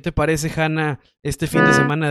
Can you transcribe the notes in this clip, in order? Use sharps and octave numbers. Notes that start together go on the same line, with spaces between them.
C#2 B3